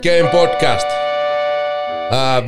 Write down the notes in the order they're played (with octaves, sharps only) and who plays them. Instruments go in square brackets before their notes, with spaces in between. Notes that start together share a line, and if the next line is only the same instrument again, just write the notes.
[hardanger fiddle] D5 F#5